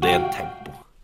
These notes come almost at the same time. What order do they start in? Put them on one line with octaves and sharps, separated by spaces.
F#4 G5 F5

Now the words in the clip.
Det er en tempo.